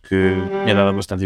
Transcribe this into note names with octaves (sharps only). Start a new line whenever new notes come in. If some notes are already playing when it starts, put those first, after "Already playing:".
G3
G3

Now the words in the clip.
que é dada bastante